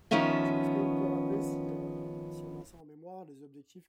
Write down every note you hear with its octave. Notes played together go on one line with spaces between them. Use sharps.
D#3 F3 B3 C#4 E5